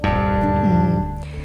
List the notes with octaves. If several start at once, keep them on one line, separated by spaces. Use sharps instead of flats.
D#1 G2 D4